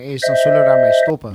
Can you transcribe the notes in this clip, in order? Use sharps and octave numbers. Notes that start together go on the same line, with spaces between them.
C5 D#5 E5